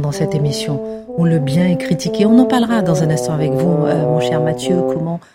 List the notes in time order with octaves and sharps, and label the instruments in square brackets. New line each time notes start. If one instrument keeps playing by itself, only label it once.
[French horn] G3
A3
B3
C4
A3
F#3
B2
C3
D3
B2
C3